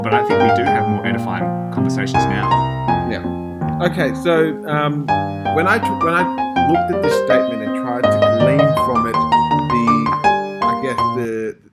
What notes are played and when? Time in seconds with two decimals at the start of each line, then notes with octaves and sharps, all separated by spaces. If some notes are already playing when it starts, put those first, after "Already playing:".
Already playing: A#3
0.12 G#4
0.30 G2 A#4
0.40 G5
0.49 F5
0.66 G#3 G5
1.04 A#2
1.41 F3
1.77 C3
2.14 C2 G#5
2.43 C6
2.51 C2 A#5
2.88 F2 G#5
3.24 F2
3.61 D#2
3.99 C4
4.35 G#3
4.72 D#3
5.08 G2 G#5
5.45 G2 G5
5.82 C4 A#5
6.01 D6
6.19 C4 A#5
6.38 G#5
6.56 F2 G5
6.74 F5
6.93 G3 D5
7.03 A#4
7.11 C5
7.30 C4 D#5
7.66 C4
8.03 G#2 D#5
8.22 D#5
8.40 D#3 D5
8.59 D#5
8.77 D#2 C6
8.95 D6
9.14 D#2 C6
9.32 A#5
9.51 D3 A#5
9.70 C6
9.87 D3 D6
10.06 C6
10.24 G3 G#5
10.61 A#3 C6
10.98 A#2 C6